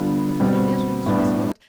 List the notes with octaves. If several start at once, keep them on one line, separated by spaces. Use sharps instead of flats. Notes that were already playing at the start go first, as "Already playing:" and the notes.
Already playing: D3 G3 B3 F4 B4
B2 G3 C4
A2 G3 B3 D4